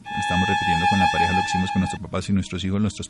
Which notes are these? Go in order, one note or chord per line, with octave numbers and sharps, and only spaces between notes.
G#5 A5